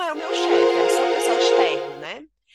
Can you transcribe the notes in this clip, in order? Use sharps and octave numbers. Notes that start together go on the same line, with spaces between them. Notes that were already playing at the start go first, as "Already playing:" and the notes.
F4 G#4 A#4 C5 F5 F#5